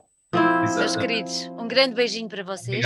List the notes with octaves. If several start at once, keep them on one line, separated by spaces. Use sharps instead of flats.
F3 C4 E4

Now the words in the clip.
meus Exato. queridos, um grande beijinho para vocês.